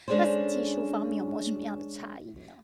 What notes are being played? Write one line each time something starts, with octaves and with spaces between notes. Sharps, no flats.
G#3 C#4 D4 G#4 A4 C5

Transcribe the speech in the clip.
那技术方面有没有什么样的差异呢？